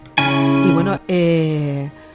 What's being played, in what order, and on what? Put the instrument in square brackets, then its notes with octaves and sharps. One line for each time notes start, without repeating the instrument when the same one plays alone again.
[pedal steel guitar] C#3 C#4 E4 G#5